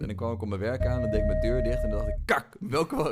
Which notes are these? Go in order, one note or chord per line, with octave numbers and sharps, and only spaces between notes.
F#2
C2 G2 D#5
D1 C2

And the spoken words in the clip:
En dan kwam ik op mijn werk aan en deed ik mijn deur dicht en dan dacht ik... Kak, welke,